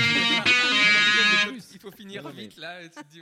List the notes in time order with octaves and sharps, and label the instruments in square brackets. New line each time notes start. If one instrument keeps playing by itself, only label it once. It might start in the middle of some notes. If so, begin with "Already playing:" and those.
Already playing: [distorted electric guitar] A#3
B3
G#3